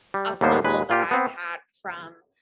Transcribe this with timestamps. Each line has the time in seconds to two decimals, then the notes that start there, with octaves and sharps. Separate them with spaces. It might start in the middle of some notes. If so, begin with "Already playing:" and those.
0.14 G3
0.41 D#2 A2 G3 A#3 B3 C5
0.64 D#2 A#2 G#3 B4
0.90 A#2 F4 G4
1.11 B3 C4